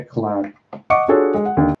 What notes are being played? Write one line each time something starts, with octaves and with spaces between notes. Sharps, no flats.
D#5 F#5 C#6 D6 C#7
D4 F4 F#4 G#4 A4 C#5
G#3
F#5
D#2 D3